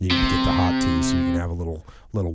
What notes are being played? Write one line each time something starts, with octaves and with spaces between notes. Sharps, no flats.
C3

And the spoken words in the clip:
you need to Hell get the hot tea so you can have a little little